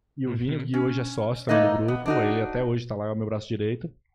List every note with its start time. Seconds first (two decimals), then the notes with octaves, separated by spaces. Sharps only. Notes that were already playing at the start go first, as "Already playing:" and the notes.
0.74 C#4
1.49 A3 A#3 D#4 B4 D#5
1.88 B3
2.06 D4 D#4 F#4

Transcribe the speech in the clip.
e o Vini. Uhum. O Gui hoje é sócio também do grupo. Ele até hoje tá lá, é o meu braço direito.